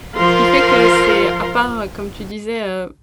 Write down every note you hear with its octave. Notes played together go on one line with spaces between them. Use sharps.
F3 F4 A#4 F5 C6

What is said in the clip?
ce qui fait que c'est, à part, comme tu disais, euh,